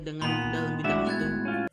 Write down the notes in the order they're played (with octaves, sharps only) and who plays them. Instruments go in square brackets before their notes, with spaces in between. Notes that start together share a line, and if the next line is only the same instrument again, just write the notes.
[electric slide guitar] A#2 D#3 B3 [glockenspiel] B5 C6
[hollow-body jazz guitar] A2 G#3 F#4 [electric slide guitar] D4 E5
[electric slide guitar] B3 [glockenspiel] F#6 G#6 A6
[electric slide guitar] C#4 F4